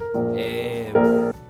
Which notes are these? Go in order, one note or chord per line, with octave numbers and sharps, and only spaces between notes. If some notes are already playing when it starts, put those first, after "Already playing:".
Already playing: A#4
A#1 A#2
A#1 A#2 A#4